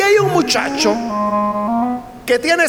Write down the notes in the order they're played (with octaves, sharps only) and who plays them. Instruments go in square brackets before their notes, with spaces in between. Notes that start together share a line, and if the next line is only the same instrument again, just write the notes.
[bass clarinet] C#3
D#3
B3
B3
C#4
D#4
A#3
G#3
G#3
G#3
A#3
B3